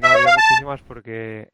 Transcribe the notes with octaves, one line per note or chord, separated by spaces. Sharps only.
E5
C#5
F5
A5